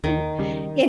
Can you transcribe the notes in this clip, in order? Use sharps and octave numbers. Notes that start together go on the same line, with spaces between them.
D#2 D#3
C#3 G3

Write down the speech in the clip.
can, you